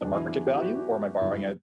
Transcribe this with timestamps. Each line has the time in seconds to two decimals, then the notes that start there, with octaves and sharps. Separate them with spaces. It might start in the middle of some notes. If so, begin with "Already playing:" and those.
0.01 E2 D3 F#3 D4
0.16 E4
0.47 G4
0.57 E4
0.62 F#4
1.21 G2 D3 F#3 E4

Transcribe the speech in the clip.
the market value or am i buying at,